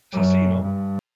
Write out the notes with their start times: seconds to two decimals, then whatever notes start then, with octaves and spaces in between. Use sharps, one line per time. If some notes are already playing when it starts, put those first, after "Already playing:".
0.13 F#2
0.62 G2